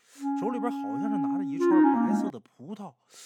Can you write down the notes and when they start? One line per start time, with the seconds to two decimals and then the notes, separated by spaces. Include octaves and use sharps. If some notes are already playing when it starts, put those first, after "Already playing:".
0.18 C#4
1.60 F4
1.71 D#4
1.84 C#4
1.95 A#3
2.08 G#3